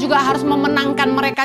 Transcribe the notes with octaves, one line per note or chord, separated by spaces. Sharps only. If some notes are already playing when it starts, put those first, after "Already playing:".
Already playing: C3 F4
G3
C3 A4
G3 G4
B2 A4
G3
B2 A4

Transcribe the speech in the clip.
juga harus memenangkan mereka